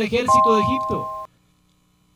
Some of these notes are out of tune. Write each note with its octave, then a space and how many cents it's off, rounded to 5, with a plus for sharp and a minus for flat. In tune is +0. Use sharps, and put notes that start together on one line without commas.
D#5 +30 G5 +30 C6 +10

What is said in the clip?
ejército de Egipto.